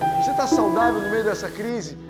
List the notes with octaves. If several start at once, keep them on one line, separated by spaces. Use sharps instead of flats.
G5
E4
G#6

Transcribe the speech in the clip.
Você está saudável no meio dessa crise?